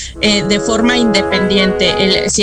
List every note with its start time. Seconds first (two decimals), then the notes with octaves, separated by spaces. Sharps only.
0.15 C#3 E3 G#3
1.29 B2 G#3 B3 E4
1.57 F#4
1.86 G#4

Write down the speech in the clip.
eh, de forma independiente. si